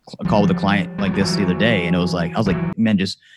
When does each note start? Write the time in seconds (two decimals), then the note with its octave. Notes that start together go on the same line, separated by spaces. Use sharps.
0.25 F3 G3
0.98 G3
1.07 F#3
1.14 F3
1.21 E3 F#3
2.46 E3 F#3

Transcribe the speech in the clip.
a call with a client like this the other day, and it was like I was like, man, just